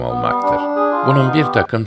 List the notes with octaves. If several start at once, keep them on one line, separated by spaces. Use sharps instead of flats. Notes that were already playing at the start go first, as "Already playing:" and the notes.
B3
G3
D4
D4
G#4
F4
D#4
B3
G4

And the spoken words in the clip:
olmaktır. Bunun bir takım